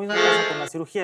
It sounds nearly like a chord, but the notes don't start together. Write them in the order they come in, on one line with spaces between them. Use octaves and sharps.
G#3 F3 A3